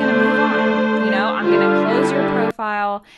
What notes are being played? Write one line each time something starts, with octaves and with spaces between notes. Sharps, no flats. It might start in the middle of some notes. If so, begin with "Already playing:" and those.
Already playing: D3 A3 D4 C5
D3 G3 D4 F4
E4